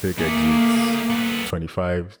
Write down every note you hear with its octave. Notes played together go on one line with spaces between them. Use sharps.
A3 A#3 G#4
B3 A4